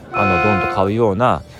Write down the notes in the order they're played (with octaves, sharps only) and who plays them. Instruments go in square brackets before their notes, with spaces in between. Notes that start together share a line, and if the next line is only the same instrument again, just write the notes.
[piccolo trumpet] F4 [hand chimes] C5 E6 [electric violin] F#5 [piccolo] D#7